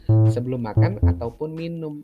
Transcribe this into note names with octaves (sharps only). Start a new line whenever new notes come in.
A2
A2
F2